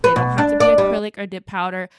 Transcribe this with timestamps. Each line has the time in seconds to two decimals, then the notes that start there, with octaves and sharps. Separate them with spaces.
0.04 B4
0.16 B2
0.38 D4
0.60 D5
0.78 G3